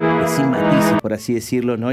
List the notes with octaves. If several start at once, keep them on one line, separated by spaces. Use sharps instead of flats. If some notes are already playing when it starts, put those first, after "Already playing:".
Already playing: E3 A#3 E4 G#4
E3 G#3 D#4